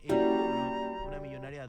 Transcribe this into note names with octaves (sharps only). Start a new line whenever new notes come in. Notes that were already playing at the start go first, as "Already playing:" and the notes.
G3 A#3 C#4 E4 F#4 G4 A#5